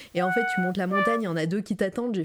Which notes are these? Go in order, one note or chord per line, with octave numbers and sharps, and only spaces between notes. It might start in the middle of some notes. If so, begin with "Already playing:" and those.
F#5
D5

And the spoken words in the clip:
Et en fait tu montes la montagne, il y en a deux qui t'attendent, j'ai